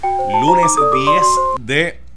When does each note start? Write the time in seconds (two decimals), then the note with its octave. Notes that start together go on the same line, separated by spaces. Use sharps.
0.03 F#4 G5
0.19 C5
0.33 F#4 A5
0.48 C5 A#5
0.62 D#4 D6
0.77 A4 D5 D#6
0.92 G4 D6
1.07 D5 C6
1.21 F#4 C6
1.37 C5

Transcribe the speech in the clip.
lunes 10 de